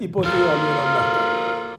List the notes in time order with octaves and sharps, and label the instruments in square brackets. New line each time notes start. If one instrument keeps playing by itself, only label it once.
[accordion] A#3 F4 [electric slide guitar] F#4 A4 A#4 [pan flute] F6